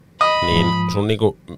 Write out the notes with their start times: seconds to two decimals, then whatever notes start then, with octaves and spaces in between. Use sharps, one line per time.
0.21 D#5 B5
0.51 G#2 F3